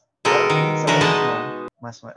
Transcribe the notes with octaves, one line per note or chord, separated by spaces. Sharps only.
B2 G#3 A4 A#4
D#3
D3 E3 F#4 A#4
B2 G#3 B3 D#4 D#5 A5